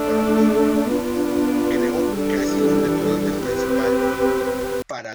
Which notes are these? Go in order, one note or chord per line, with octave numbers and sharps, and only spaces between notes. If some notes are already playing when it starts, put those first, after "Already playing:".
Already playing: A3 D4 A4
B3 D4 F4
E3 G3 D4 A4
C4 G4 B4